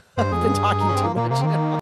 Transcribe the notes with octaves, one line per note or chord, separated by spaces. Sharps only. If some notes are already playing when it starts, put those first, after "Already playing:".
G2 C5
F2 G#4
G2
D#4
C#4
C4
A#3
A#2 A#3
C3 A#3
C#3 C4
D#3 A#3